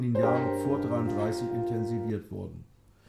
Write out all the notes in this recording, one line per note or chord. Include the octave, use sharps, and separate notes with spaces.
C5
G2 G4 A#4
G2
F4
F4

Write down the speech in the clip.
den Jahren vor 1933 intensiviert worden.